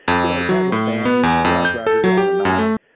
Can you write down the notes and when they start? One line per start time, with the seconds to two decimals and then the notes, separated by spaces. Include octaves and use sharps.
0.08 F2
0.49 F#3
0.72 A2
1.05 B3
1.23 E2
1.45 F2
1.65 G6
1.87 A4
2.04 F#3
2.17 G4
2.45 F#2
2.59 A3